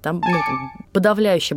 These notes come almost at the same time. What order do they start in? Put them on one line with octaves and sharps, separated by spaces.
A5 G#5 C#7 D6